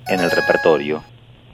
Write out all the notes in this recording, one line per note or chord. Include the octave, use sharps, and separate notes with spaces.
F#5
C#5
G#5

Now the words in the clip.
en el repertorio?